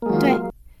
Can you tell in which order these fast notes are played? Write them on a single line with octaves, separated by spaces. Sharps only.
A#3 G#3 F#3 F4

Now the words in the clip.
嗯、对，